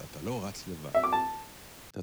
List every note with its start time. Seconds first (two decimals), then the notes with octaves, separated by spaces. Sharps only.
0.94 E5
1.04 D6
1.13 A5